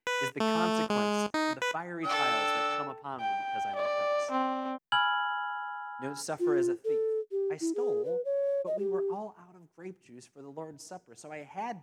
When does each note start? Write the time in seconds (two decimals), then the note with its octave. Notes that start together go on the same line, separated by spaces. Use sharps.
0.07 B4
0.40 A3
0.90 G#3
1.34 D#4
1.62 B4
2.05 D4 A4 G5 E6
3.20 G5
3.76 D5
4.31 C4
4.92 G#5 B5 E6 F6 G#6 F#7
6.39 F4
6.85 A4
7.31 G4
7.61 E4
7.75 G#4
8.05 B4
8.25 C#5
8.67 D#5
8.79 G4